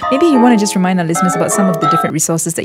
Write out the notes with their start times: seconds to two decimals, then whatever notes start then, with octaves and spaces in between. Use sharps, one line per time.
0.02 D#5 F5 A#5 C6 D6 D#6
0.33 D4 E4 G#4 C#5 A5
1.15 C#4 C#5 D5 F#5 E6
1.32 G#4 D#5 G#5
1.50 F4 G#4 A#4 E5 C#6 D6
1.82 D4 C5 F5 F#5 E6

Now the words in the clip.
Maybe you want to just remind our listeners about some of the different resources that